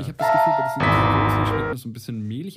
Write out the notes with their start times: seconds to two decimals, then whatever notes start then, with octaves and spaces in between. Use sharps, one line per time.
0.20 E5 F5 A5 A#5
0.80 G#1 E2 A#5 B6
1.51 A#4